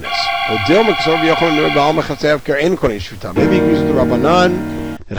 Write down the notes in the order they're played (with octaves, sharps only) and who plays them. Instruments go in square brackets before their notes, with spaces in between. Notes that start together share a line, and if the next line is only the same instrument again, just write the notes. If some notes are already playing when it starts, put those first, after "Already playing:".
[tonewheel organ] F5 G5 C#6
[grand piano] F#2 D#3 G3 A#3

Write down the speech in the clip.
this. Maybe he agrees with the Rabbanan that